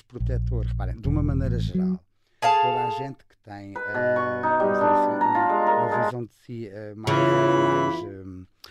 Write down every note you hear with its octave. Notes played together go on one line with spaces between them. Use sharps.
A#1
E1
A1
F#3
G#4 A4 F5 A5
B4
B2
C#6
D#4
G3
D4
A#5
F4
G#3
A#4
G#3
E2 C#3 E3 E4 F4 B5